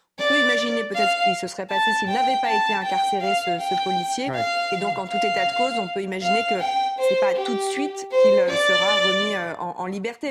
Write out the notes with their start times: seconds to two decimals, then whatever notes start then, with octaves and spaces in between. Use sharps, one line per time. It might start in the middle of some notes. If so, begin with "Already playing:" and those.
0.19 D5
0.95 F5
1.70 A5
2.08 G5
2.46 A5
2.83 G5
3.21 F5
3.59 G5
4.34 F5
5.09 F5
6.22 F5
6.60 G5
6.98 C5
7.36 G4
8.11 C5
8.49 D5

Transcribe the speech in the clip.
On peut imaginer peut-être ce qui se serait passé s'il n'avait pas été incarcéré, ce, policier. Et donc, en tout état de cause, on peut imaginer que c'est pas tout de suite qu'il euh, sera remis euh, en, liberté.